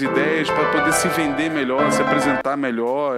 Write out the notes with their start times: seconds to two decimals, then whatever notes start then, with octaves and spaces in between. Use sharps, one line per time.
0.05 E3 G3 B3 A4 C5
0.48 A4 C5
0.62 B4 D5
0.77 D5 F#5
0.91 E5 G5
1.78 D3 A3 C4 C5 E5
1.92 C5 E5
2.07 E5 G5
2.21 F#5 A5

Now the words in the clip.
ideias, para poder se vender melhor, se apresentar melhor.